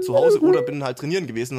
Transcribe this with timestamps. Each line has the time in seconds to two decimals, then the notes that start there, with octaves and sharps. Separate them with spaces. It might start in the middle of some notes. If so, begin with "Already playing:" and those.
Already playing: F#4
0.13 C#5
0.21 B4
0.30 G#4
0.41 D#4
0.47 F#4
0.53 B4